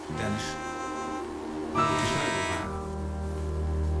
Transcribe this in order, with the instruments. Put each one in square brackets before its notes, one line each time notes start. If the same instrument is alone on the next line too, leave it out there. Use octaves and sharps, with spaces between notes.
[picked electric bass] D#2 [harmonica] C4
[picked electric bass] G1 A2 D3 [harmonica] D#4 E4 A#4 [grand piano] D6 E6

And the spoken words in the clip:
Dennis gesneuveld waren.